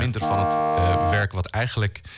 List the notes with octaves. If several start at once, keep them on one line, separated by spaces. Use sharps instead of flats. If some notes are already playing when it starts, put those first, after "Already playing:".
D#3 A#3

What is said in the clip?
minder van het eh, werk wat eigenlijk